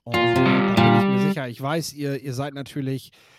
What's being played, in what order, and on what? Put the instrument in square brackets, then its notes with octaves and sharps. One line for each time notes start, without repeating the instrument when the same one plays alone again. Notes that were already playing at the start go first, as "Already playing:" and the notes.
[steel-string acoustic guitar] A#2 [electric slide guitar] F4
[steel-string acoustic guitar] C3
[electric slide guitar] G3
[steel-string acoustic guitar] A#2 [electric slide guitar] G3